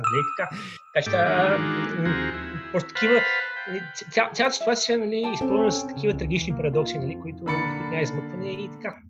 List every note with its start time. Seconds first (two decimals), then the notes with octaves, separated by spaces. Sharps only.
0.04 D#6 E6
1.06 G#2 A3 G4 D6
1.26 D#3 E3 G#3 A#3 D4 F#4
2.05 D#2 F3 C4 F#4 G#4 A#5
2.34 E4
2.95 B4 C5 F5 F#5 A5 B5
3.57 G5
4.18 G#4
4.61 E5
5.23 G4 G5 A5
5.41 C4 C#4 A4
5.97 C#3
6.13 C#2
6.36 E3
6.50 A#3
6.73 F4
7.00 F2
7.46 D3 A#3 B5 A6 C#7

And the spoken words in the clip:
Нали? Така, така че, просто такива, нали, ця, цялата ситуация е нали, изпълнена с такива трагични парадокси, нали, които, които няма измъкване и така.